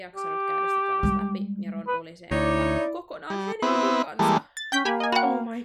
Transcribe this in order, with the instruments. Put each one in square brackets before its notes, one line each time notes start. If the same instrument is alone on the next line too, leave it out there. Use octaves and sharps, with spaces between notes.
[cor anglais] G4
[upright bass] G3 G#3
[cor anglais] B4
[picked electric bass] D2 [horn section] D#4 C#5 [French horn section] E4 [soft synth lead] D5
[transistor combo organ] G3
B3 C4 E4 B4
E3 G3 G#3 A#3 A4
[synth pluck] A6
[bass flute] C#4 [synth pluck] G5 G6 B6
[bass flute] A#3 [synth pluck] G4 G#5 B5
[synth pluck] D#5 G#5
[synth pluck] F#4 F#5 [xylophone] G5 B5